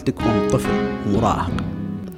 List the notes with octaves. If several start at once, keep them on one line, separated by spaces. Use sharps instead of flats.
C2 D#4 G#4
G#3 C4 F#4
A1 F2
G2 E3 B3